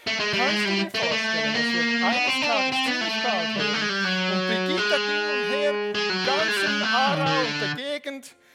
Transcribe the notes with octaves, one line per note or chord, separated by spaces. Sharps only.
A3
G#3
G3
G#3
G3
A3
A#3
A3
A#3
B3
C4
D4
C#4
C4
C4
B3
A3
G3
G#3
A3
G#3
G3
F#3
G#3
G#3
F#3
G3
A3
G#3
G3
G#3
A3
D#3
D#3
D3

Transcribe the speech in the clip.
Kannst du dir vorstellen, dass wir eines Tages ziemlich bald hören, und Brigitta ging umher im ganzen Aarau und der Gegend,